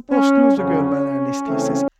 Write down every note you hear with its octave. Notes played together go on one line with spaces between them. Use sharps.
C#4
F2 C#3 F#3 C#4
C#3 E3 A3 C4